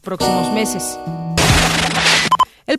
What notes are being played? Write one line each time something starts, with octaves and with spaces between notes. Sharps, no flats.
C2 B3 D4 D#4 F#4 A#4
E3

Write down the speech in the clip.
próximos meses. El